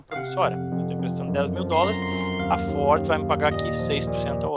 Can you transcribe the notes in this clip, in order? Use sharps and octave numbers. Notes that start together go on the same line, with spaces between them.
F5
C3 F#5
F2
F2
F2
F#2
F3
C6
F#2 A#5
C6
F#2
C6
D#2 F5
D#2
D#2
D#2
A#2 D#5
F3
A#2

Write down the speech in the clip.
promissória. Eu estou emprestando 10 mil dólares, a Ford vai me pagar aqui 6% ao